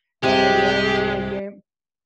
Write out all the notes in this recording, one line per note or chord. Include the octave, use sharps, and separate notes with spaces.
C2 G#2 C3 G#3 G4